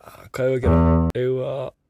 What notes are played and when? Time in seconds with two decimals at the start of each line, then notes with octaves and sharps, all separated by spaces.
0.64 E2